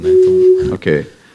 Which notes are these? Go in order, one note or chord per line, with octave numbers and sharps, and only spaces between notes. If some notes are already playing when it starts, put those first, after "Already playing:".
F#4